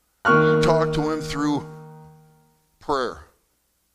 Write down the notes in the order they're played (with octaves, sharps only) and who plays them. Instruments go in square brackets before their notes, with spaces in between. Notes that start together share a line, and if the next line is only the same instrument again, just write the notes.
[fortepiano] D#3 A#3 C#6 F6 F#6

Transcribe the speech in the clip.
You talk to Him through prayer.